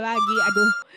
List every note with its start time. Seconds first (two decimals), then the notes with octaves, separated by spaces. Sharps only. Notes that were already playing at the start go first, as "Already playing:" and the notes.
0.15 D6
0.27 E6
0.36 F6
0.56 F6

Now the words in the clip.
lagi, aduh